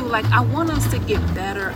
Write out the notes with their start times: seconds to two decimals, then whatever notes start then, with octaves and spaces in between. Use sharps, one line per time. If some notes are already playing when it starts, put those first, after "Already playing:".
0.23 A2
0.48 D3
0.72 A1
0.96 F#2
1.16 E2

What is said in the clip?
Like, I want us to get better.